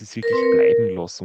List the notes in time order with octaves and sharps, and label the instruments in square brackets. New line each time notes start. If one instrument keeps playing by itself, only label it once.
[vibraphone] A#4
B4
C4
C#5
A#4